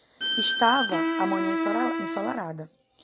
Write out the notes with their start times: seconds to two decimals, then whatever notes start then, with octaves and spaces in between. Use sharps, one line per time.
0.21 G6
0.92 E4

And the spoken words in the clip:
Estava a manhã ensolarada.